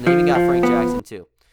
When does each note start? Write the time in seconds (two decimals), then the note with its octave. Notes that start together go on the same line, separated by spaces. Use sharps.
0.07 F3
0.35 F3
0.63 B3